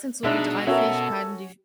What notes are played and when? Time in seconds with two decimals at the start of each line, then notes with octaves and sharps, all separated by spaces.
0.24 B2 G#3 D4 D#4 E5
0.67 C#4 F#4 A4 A#4 E5